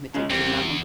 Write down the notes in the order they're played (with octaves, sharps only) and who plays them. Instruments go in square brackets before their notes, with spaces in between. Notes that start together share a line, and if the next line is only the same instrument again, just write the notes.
[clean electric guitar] C#3 G#3
[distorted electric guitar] E2 [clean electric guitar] G3 C4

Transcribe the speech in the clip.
mit den Kindern und,